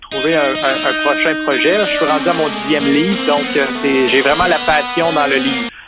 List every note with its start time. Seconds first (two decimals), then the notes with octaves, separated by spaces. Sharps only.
0.12 D#4
0.55 D#4
0.63 E4
0.71 D#4
1.52 D#4
1.73 D#4
1.83 D4
2.07 C#4
2.16 C4
2.27 A#3
2.37 A3
2.47 G#3
2.80 A#3
3.12 C4
3.38 C4
3.43 B3
3.75 A3
4.08 C4
4.20 B3
4.31 A#3
4.44 B3
5.04 C#4
5.21 C4
5.36 B3
5.47 A#3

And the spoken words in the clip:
trouver un, prochain projet. Je suis rendu à mon dixième livre, donc euh, c'est j'ai vraiment la passion dans le livre.